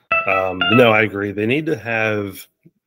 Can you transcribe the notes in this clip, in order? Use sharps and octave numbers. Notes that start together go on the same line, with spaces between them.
E5
E5
F5
E5